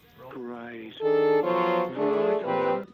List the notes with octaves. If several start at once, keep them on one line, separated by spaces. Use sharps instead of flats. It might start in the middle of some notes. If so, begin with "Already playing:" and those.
D#3 D4 G#4 A4
F3 F#3 B3 F4 C5 C#5
A3 D4 G#4
A#2 C4 G4 B4